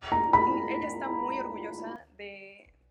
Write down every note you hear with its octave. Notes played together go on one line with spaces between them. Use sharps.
A#5
B5